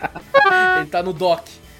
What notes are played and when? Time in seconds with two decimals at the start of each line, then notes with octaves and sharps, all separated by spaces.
0.35 C#5
0.40 G#5
0.45 G4
0.50 F#4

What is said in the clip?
Ele tá no dock.